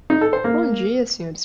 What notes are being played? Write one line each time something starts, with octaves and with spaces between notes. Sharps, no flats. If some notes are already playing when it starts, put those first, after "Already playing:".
D#4
A4
C5
A#3